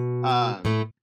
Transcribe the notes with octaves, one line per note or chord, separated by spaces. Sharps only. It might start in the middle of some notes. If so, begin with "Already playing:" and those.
Already playing: B2
A2 A3